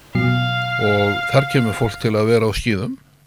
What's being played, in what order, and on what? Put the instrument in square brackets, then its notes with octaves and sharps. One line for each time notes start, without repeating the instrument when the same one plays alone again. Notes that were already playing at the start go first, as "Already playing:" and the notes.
[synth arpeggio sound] B2 F#3 C7 [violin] F5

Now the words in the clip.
og þar kemur fólk til að vera á skíðum